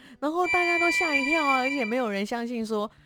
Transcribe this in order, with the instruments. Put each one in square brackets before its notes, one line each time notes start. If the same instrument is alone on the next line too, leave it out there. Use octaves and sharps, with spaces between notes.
[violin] B5 D7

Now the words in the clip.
然后大家都吓一跳啊，而且没有人相信说。